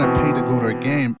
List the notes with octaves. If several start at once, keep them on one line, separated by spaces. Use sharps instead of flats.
B2 E3 C4 C#6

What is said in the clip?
to pay to go to a game,